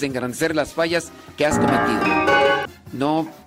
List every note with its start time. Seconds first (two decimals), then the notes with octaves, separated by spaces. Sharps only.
1.51 A#1
1.68 G2
2.01 F#3 D#4 G4 D#7
2.27 G#4 C#5 F#6
2.41 G4 G#4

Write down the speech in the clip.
de engrandecer las fallas que has cometido. No,